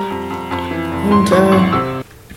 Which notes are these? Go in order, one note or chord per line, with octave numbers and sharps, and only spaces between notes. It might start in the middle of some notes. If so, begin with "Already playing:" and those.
Already playing: G3 A#5
F2
F2
F2
E3
F1
G#2 C6
E3 C#6
G#1 C#6
C3 E6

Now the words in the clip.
Und äh,